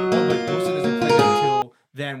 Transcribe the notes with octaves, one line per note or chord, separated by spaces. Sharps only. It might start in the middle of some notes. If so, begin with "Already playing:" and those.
Already playing: F#3 D#5
A#3
F4
F#3
F4
A#3
F4
A#4
G#2 G#4